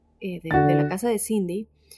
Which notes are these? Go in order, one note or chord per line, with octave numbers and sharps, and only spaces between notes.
D3 F#4 A6